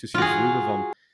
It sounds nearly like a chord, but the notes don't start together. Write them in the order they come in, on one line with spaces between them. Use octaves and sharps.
F4 F#4 G#4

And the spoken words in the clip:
Dus je voelde van...